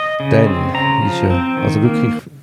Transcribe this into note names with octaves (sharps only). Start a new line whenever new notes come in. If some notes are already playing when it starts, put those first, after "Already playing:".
Already playing: D#5
C#3
C4
C#3 A#5
F3
C4
D#3
A#3